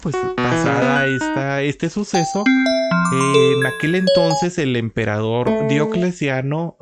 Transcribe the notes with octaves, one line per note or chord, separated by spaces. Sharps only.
F#4
B2
E3
C#3
B3
F#6
D#4
G5
C4
E5
F3
D6
C6
A4
G#6
C#5
G#5
A3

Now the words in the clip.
pues pasada esta, este suceso, en aquel entonces el emperador Diocleciano,